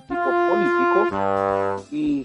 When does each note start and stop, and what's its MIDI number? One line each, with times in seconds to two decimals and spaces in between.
0.12 1.09 65
1.11 1.76 43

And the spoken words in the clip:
tipo político, y